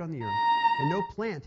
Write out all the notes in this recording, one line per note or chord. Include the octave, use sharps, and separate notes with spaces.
A#5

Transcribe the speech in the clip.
on the earth, and no plant